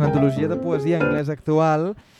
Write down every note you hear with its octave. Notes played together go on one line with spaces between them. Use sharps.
E1 A#4 G5
E5
G#2 A4
C4
G#4
D#1 D4 B4 C5 F6 D#7